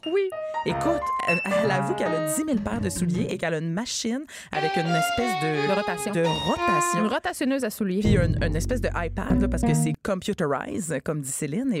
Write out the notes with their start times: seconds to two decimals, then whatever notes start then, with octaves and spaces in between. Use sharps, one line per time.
0.03 F7
0.32 D#5
0.54 A#5
0.69 C#2
0.84 D5
1.02 C6
1.28 E7
1.51 D5
1.64 C#3
1.89 G#3
2.06 D#4
2.53 F#3 G#3
2.73 F#2 D#4
2.96 F3 F4
3.14 C3 F#3
4.54 G4
4.87 F5
5.21 F#4
5.56 G#4
6.24 A#5
6.58 F4
8.05 G1 E2 A#2 D#3
8.38 F#1
9.30 A#1 F#3 B3
9.63 D#3 A#3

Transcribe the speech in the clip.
Oui. Écoute, elle, elle avoue qu'elle a 10 000 paires de souliers et qu'elle a une machine avec une espèce de De rotation. de rotation. Une rotationneuse à souliers. Puis un, une espèce de iPad, là, parce que c'est computerized, comme dit Céline, et